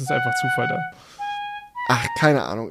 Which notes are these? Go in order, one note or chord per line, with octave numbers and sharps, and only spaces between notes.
F#5
G#5
B5
A#5
G#5
A#5